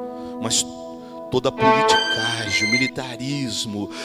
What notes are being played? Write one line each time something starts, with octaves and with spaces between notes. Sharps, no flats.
A3
G6
C7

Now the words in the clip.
mas toda a politicagem, o militarismo,